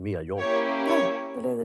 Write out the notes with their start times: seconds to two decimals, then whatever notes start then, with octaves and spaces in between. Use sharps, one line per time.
0.39 A#3 C#4 E4 G4 C#5
0.85 C#5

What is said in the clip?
mer jobb. Ja, det leder